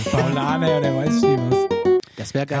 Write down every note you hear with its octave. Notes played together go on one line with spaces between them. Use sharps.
C#5
E3
C4
C4
B4
E4
A#3
G4
E4
G4
A#4
F#4